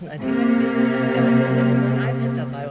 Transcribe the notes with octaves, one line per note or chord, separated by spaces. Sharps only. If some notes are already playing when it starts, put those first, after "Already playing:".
C3 A#3